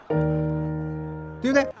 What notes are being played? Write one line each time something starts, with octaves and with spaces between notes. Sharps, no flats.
D#2 D#3 A#4 D5
C5 D#5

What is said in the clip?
对不对？